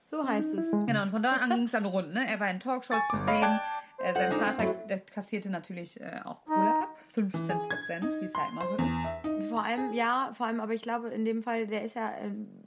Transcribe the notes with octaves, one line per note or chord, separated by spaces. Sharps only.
C#4
D#4
E4
G#3
C#3
G#5 C#6 A6
G1 D6
C#5 D#5 F5 B5
D5 G5 A5 D6 F#6 G#6
C5
F2 C5 F#5
G#3 D4 D#4
C4
F#3 A3 E4
D#4
E3
G#4
G#6
D#4
C6
C5
E2
E5
D#4
A#5
G#4